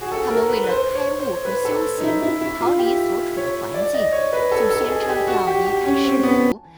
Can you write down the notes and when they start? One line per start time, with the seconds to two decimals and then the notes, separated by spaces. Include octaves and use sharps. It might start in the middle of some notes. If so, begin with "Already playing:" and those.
Already playing: F#4 G#4
0.12 A4
0.31 A#4
0.49 B4
0.63 B4
0.69 C5
0.95 C#5
1.19 C5
1.45 B4
1.65 A4
1.98 D#4
2.03 E4
2.22 E4
2.41 E4
2.61 F4
2.79 G4
3.37 C#5
3.74 D5
3.94 D#5
4.12 C#5
4.33 B4
4.52 A4
4.70 A4
4.81 A4
4.89 G#4
5.01 G#4
5.09 G4
5.27 F#4
5.47 G4
5.66 G4
5.85 C#4
6.04 C4
6.23 B3